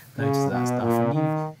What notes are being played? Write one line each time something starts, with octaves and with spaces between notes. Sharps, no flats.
C#3
B2
A#2
D#3